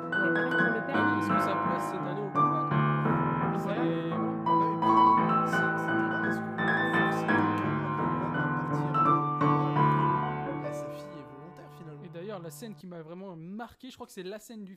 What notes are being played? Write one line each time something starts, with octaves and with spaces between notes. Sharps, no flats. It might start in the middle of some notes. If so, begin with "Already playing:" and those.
Already playing: B1 E3 E6
F#6
E3
G#6
F#6
G#1 G#6
G#2 F#6
G#1 E6
G#1
D3
D3 D6
D2
E1
A1
E3
A2 C#6
E3 B5
A2 B5
C#6
B5
C#6
A1
E6
A1 F#6
A2 F#6
F#6
A1 G#6
A1 A6
G#6
A6
A1 A6
G#2 G#6
D2
E1
D3 F#6
D3
E6
D3 D6
D3 C#6
D2 B5
B5
D2
F#5
D3 C#5
D5